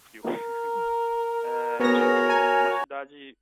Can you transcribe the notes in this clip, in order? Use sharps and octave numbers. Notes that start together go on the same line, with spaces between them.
A#4
B3 F#4 G#4 A#4 C#5 A#6
G#5 A#5